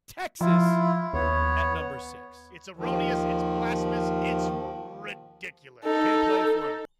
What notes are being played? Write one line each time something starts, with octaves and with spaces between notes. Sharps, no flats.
F3 E4 F4
D#2 B3 C#5
D#2 D#3 F3
D#4 A4